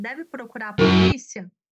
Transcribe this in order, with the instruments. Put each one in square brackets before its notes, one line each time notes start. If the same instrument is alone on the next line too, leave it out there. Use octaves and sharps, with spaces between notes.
[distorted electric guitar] F#2 [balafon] E4 A#4